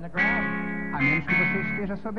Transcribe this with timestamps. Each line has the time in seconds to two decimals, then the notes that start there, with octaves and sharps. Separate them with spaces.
0.16 F3 G#3 C#4 C#5
1.00 F#3 B3 C4
1.27 D2 F#3 A3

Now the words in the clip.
the ground. a menos que você esteja sob